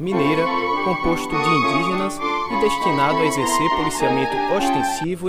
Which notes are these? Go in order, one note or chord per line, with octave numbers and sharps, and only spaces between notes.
A3 C4 F4 A4 B5 C#6
C4 F4 A4
D4 G4
B3 D4 G4
A#3 D4 F#4 A4 C#6 D#6
A3 C#4 F4 G#4
D4 G4
D4 F4 A4 C6 D6
C#4 F4 G#4 B5 C#6
A#3 D#4 G4
C4 E4 A4
B3 E4 A4 A#5 C6
A3 D4 F#4
A#3 D#4 G#4 G#5 A#5
D4 G4
C#4 F4 G#4 G5 A5